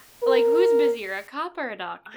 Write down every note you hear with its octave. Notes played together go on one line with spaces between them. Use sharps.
A#4